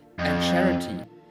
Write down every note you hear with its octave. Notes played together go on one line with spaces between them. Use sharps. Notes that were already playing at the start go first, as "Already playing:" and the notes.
F2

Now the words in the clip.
and charity,